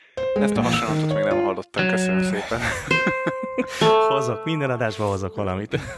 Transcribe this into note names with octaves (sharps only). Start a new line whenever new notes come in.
C5
G#3
A#1
E6
D#3
C#5
F4
F#3
C5
A3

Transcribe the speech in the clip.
Ezt a hasonlatot még nem hallottam, köszönöm szépen. hozok, minden adásban hozok valamit.